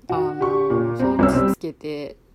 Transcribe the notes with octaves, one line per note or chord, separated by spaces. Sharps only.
F#4
G4 C#6
A#2
C4 A#5
C2 C#4 E6
G3 C4